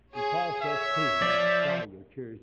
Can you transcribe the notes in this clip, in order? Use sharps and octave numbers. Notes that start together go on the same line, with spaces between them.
G#4 C#5
C#5 E5
F3 D5